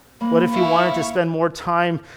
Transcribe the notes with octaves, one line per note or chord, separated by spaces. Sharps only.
A#3 B5
E4 F5 C#6